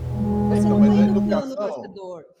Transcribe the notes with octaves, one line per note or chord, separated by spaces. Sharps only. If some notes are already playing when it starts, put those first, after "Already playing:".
Already playing: E2 B2
G#3